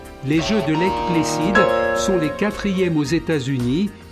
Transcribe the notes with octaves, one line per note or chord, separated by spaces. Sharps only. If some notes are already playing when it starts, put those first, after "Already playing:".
C#5 E5 G5
A#2 D#3 A#5
C5 C#5 E6 G#6